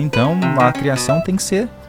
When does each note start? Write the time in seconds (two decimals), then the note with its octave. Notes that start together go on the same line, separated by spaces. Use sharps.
0.13 B4
0.24 C#4
0.42 C3
0.60 D#3
0.75 C#4
0.96 B2
1.09 E5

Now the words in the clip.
então a criação tem que ser